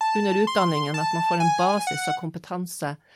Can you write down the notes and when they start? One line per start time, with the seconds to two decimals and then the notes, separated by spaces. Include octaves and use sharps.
0.01 A5
0.47 C6
0.94 A5
1.40 G#5
1.87 F#5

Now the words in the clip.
under utdanningen, at man får en basis av kompetanse